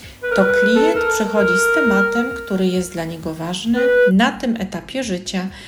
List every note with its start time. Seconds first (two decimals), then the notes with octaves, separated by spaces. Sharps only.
0.23 B4
0.31 A#4
0.39 B4
0.76 A4
0.96 A#4
1.36 A#4
3.76 B4